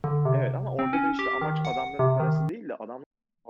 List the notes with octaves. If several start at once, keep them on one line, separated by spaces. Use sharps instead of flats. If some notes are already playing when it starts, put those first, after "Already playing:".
D3
C3
C4
C#4
G4
D#3
F#5
C3
D#3